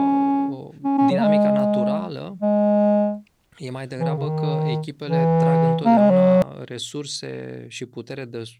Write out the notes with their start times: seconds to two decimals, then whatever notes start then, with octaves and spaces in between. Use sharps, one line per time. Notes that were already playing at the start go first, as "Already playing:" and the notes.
Already playing: C#4
0.84 C#4
0.98 C#4
1.11 F#3
1.19 A#3
1.24 G#3
2.42 G#3
4.00 E3
4.09 D#3
4.17 C#3
4.26 D#3
5.05 E3
5.85 A#3
5.98 G#3
6.10 F#3